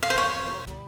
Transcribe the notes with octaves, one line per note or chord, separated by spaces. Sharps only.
F5
C5
C#5